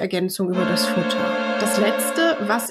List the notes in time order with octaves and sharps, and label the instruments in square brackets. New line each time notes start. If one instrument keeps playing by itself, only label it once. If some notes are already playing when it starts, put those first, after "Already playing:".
[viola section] A3 A#3 D4 C5 C#5 F5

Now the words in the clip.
Ergänzung über das Futter. Das letzte, was